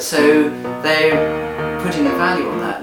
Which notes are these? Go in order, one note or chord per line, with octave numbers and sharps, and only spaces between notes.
B2 F#3 B3
B2 F#3 B3
D#2 D#3 A#3 D#5
D#2 D#3 A#3
F2 F3 A#3 C#5
F3 A#3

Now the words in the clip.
so they're putting a value on that.